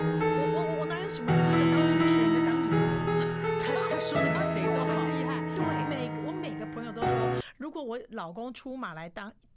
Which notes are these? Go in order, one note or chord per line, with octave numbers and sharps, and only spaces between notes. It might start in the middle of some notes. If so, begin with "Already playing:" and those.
Already playing: E2 D#3 G#4
A4
E2 B2 F#4
E4
D#4
E4
E2 B2 G#4
G#4
A4
B4
D#5
E2 C#3 E3 E5
D#5
A4
D#4
G#2 D#3
C#2 B2 F#4